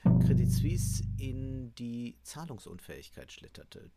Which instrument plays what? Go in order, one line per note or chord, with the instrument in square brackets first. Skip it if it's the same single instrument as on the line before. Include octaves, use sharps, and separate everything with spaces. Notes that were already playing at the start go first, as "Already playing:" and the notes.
[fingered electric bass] G1 B2 F3 G3